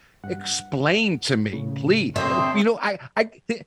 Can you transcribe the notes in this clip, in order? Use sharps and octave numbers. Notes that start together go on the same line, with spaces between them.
G2 F#5
A2 C#3
D3 C4 C#5 D#5 E5 C6